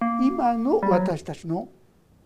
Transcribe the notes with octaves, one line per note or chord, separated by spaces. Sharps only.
A#3
G3
F#3